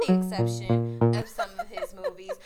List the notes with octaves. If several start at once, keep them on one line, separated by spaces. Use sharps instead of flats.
F#3
A#2
A#2
A#2